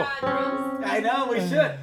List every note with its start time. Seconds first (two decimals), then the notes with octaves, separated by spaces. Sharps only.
0.22 C4 C#4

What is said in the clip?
uh? I know, we should.